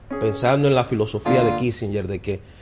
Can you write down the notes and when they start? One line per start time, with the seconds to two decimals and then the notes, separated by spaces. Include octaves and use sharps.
0.11 C#4 G#4
1.26 A#2 D3 F4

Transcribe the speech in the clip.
pensando en la filosofía de Kissinger, de que